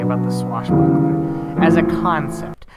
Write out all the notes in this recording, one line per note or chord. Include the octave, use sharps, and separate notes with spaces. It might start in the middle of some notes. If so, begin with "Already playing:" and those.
Already playing: B2 F#3 B3 D4 F#4
D#2 C#3 E3 G3
A1 A2 F3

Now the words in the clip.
about the swashbuckler, as a concept,